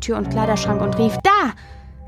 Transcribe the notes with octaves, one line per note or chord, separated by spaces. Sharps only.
C3 F#3 A3 C#4
C5 D#5 A#5 C6 D6
G#2 B2 F#3 G#3
B4
F#4 F#5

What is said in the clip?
Tür und Kleiderschrank und rief Da.